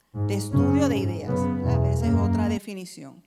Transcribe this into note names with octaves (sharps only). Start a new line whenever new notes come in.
G#2
F#2 C#3 C#4
G#2
F#2 C#3 B3
E2 B2
F#2 C#3 A#3